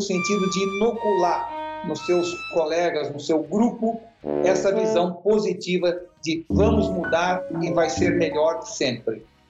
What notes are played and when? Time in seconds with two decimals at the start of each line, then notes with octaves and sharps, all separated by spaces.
0.14 D6
0.98 A#5
1.49 D#4
1.98 E6
4.24 D2
4.72 A3
6.50 E1
6.77 E5
7.04 F#6
7.29 C#5
7.50 E3
7.66 C5
7.82 G5
7.96 A#1
8.17 C#5
8.32 A5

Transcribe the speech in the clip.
sentido de inocular nos seus colegas, no seu grupo, essa visão positiva de vamos mudar e vai ser melhor sempre.